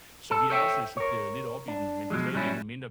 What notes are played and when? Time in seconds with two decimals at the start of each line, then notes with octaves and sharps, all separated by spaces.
0.31 A4 A5
0.50 A4 C5 C#5 E5 G5
0.97 A#4 C#5
1.68 D4
2.10 B2 F3 F#3 G#3
2.34 G#2 F#3 G3 C#4 E4